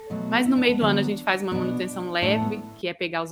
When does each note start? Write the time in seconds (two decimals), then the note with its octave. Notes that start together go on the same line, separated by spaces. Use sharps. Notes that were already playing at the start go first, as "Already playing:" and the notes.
Already playing: A4
0.10 B2 F#3 A3
0.46 E4
0.57 D4
0.69 B3
0.81 D3 F#3 B3 D4
1.52 B2 B3 D4
2.22 A2 A3 D4
2.40 B3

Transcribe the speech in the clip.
Mas no meio do ano a gente faz uma manutenção leve, que é pegar os